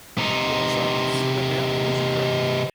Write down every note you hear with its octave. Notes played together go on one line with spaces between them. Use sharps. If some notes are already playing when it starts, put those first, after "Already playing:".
C3 D#4